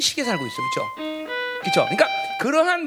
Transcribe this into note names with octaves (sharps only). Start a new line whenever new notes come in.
B5
C6
D#4
B4
G5
G5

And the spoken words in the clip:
시기에 살고 있어, 그렇죠? 그렇죠? 그러니까 그러한